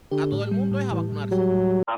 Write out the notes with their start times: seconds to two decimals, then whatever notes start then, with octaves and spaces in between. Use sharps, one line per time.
0.11 D3 G4
0.32 A2
0.51 G3
0.71 A2
0.91 A2 E3
1.12 A2
1.31 F#3 G4
1.52 A2